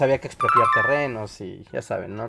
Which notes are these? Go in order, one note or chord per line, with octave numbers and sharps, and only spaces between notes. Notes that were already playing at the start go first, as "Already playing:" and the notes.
D6
E6
C6
D6
A6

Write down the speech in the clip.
había que expropiar terrenos y ya saben, ¿no?